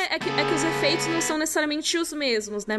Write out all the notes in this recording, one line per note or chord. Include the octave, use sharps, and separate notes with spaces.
C#3 A#3 B3 G#4 A4